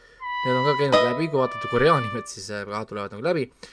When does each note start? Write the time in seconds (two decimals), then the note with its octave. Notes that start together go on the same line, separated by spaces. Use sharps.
0.22 B5
0.92 B4 D#5 E5
1.37 D5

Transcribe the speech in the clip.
Need on ka käinud läbi, kui vaatate korea nimed, siis äh, ka tulevad nagu läbi,